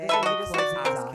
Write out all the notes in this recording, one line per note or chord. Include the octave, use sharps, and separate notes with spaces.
A4 B4 E5
F#4 D#5
F#4 D5
C4 A#4